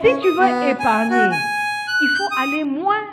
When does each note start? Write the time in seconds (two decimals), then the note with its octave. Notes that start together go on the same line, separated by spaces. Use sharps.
0.01 C#4
0.23 D#6
0.39 B3
0.80 G#5
1.10 F#4
1.31 G#5
1.88 F#6
2.14 G6
2.31 D#6